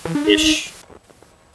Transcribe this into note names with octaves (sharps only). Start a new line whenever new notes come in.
E3
D4
D#4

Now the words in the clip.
ish